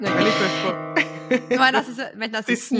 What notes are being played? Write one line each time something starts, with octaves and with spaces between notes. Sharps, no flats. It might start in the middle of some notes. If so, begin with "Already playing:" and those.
D#3 E3 C4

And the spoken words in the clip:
Ouais. Mais ils peuvent pas. ouais, non, c'est ça. Maintenant, c'est signé.